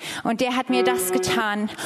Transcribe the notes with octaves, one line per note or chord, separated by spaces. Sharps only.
F#3
F#3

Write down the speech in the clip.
und der hat mir das getan